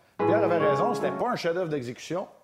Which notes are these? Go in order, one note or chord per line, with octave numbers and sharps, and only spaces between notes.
A2 G#3 B4
C#3 G#3 C#5
C#3 F#3 A3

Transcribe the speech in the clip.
Pierre avait raison, c'était pas un chef-d'œuvre d'exécution,